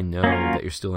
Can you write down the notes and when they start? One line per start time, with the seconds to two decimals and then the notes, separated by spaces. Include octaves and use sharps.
0.24 A#3
0.26 C#4
0.29 F#3
0.32 F4
0.35 A#4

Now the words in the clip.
know that you're still